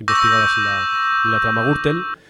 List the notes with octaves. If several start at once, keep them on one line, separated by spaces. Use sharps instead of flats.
C#6 D6 E6 G6 A#6